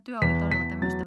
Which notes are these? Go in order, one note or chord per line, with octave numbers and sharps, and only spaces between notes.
E2 B6
E2 B6
F#3 A6